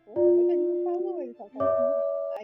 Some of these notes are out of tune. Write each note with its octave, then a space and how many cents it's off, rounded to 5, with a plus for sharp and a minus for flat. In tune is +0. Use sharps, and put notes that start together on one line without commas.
F4 +10 D5 +25
C#5 +30 E5 -20 D6 +5